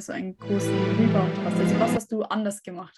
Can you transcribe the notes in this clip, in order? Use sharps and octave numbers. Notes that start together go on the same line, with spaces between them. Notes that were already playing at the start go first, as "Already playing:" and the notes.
A2 E3 G3 B4
G#2 F3 G#3 B3 F5